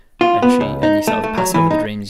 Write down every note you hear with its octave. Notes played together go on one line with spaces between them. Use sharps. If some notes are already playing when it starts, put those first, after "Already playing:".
F4
B3
C#2
D#4
A3
A3
F#3
E3
D#4